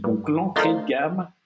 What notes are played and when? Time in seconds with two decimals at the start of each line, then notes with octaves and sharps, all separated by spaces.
0.04 G2
0.56 A3 D4 D#4 F4 A#4 C5